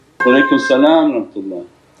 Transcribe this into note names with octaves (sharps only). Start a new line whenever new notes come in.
C5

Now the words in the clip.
Wa alaykum salam rahmatullah.